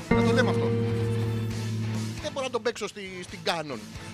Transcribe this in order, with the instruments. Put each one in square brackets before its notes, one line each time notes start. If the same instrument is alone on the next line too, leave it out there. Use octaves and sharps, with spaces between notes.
[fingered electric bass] A2 F#3 [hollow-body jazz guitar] A#3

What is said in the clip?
να το λέμε αυτό. Δεν μπορώ να τον παίξω στη, στην Canon.